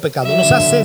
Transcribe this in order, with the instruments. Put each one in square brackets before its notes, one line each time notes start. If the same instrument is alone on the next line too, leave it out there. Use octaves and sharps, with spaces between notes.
[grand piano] F#3 [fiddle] E5
[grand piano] D3
D3